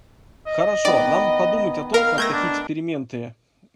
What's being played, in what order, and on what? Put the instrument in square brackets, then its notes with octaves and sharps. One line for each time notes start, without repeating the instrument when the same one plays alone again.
[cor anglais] D#5
[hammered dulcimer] D#3 B3 [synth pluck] D5
[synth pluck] A#4 [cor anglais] F5
[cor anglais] A3 [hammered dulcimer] A#4 [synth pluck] G6 G#6 A#6
[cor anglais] D4